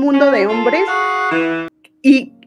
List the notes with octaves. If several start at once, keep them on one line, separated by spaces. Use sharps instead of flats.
C#4
F4 A4
F#4 G#4 F5 F#5
E3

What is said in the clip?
mundo de hombres y